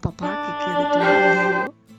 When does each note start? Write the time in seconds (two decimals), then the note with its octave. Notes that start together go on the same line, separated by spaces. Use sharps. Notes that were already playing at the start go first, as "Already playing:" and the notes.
0.23 D4
0.99 G4 C5